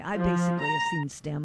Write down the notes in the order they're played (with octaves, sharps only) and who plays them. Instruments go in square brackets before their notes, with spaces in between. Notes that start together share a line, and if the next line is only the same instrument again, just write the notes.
[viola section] F3
A#5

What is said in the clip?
I basically have seen STEM.